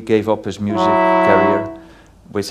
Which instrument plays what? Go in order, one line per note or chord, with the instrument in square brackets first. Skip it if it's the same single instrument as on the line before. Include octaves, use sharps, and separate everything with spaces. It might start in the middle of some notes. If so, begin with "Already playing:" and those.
[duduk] F#3 [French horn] E4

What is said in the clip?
gave up his music career, which